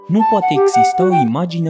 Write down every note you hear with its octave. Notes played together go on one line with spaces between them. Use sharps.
A5
F#5
G4
F#5
F#4
G5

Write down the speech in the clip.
nu poate exista o imagine